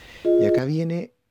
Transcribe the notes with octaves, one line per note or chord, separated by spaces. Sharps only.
F4 G#4 D#5